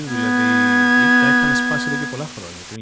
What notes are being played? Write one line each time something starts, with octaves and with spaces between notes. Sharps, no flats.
B3 G#6